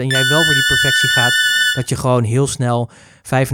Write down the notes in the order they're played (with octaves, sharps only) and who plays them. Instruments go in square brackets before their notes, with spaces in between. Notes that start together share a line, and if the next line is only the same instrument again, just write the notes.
[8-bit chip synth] F#6 A6